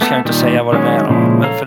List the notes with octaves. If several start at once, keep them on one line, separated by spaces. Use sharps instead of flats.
A3 B3 F#4 A4
A#2 D#3 G3
D#3 F#3 G#3 B3 C#4
A#2 C#3 F3 G#3 E4
A4 C#5 F5 A#5